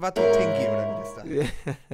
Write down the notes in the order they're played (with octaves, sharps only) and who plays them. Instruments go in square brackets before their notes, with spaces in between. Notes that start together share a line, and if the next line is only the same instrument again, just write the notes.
[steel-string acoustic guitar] G#2 E4 A#4 [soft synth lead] C#5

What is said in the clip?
Watutinki oder wie das da heißt.